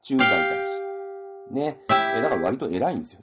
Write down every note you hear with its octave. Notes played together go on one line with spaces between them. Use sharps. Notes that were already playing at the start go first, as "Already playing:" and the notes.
G4 F5 G5
E4 G4 E5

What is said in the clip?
駐在大使。ね、えー、だから割と偉いんですよ。